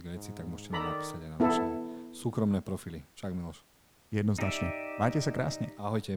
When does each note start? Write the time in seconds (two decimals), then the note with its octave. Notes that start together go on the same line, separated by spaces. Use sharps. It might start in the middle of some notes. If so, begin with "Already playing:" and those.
0.15 G#2
0.73 D#3 A4 D5 A#5 B5
1.40 B3 E4 A4
4.39 D#4 G4 D5 E5